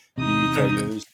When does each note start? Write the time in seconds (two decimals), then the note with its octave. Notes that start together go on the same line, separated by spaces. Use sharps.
0.18 E2 C3 D#4 D#6